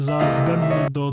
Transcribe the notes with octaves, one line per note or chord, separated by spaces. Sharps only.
E5
C2 C3 E3 A3 D#5 F5
E5
C#5 D#5